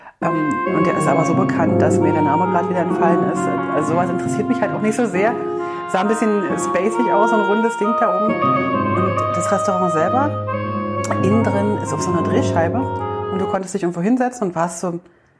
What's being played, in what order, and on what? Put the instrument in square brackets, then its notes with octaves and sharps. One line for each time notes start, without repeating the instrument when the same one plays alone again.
[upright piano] F3 [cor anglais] C5
[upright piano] F#3 [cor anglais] C#5
[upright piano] F#3
F3
D#3
[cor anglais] C5
[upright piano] C#3 [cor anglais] C#5
[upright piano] C3
G#2
F3
F#3
F#3
[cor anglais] A#4
[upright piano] F#3 [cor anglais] G#4
[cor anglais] A#4
G#4
[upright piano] F3 [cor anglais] F#4
[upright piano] F#3
F3
[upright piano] C#3 [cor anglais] F4
[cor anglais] C#4
[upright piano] A#2 [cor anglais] F4
[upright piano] C3
A#2
C3
D#3
C#3
[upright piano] F3 [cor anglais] G#4
[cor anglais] F4
D#4
[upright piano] F3 [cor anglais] C#4
[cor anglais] A#4
D#5
[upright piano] F3 [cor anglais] C#5
[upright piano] C3 [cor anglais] D#5
[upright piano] F#2 [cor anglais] C#5
[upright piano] G#2 [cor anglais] C5
[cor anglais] C5
D#5
C#5
D#5
[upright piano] A#2
G#2
[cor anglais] C5
[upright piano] G#2 [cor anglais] C#5
[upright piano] A#2
G#2
[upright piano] F#2 [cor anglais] C#5
[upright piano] G#2
C3
[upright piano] C#3 [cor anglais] G#4
[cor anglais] A#4
[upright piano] D#3 [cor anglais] C5
[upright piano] F#2
F#2
G#2
F#2
[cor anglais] A#4
G#4
G#4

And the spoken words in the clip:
Ähm, und der ist aber so bekannt, dass mir der Name gerade wieder entfallen ist. Also sowas interessiert mich halt auch nicht so sehr. Sah ein bisschen spacig aus, so ein rundes Ding da oben. Und das Restaurant selber, innen drin ist auf so einer Drehscheibe und du konntest dich irgendwo hinsetzen und warst so,